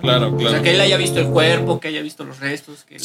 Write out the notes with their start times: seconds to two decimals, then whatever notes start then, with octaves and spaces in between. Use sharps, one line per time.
0.03 C#3 F3
0.17 F3
0.33 A3
0.47 C#4
0.61 C#4
0.74 C#4
0.88 C#4
1.02 F4
1.16 C3 C#4
1.31 A3
1.45 A3
1.59 F3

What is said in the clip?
Claro, claro. O sea, que él haya visto el cuerpo, que haya visto los restos, que la